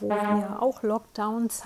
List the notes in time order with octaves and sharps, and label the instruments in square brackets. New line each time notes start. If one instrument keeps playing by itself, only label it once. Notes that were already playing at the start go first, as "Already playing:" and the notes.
[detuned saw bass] G#3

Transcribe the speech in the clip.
wo wir auch Lockdowns